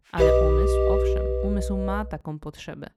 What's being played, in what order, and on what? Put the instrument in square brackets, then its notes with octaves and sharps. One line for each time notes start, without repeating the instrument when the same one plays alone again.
[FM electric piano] B1 B4 D#5 [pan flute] G4